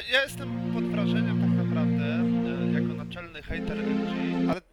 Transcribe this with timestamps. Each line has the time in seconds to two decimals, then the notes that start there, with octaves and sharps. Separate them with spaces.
0.24 A#2 F3 A#3
3.45 F3 G#3 C4 F4 A4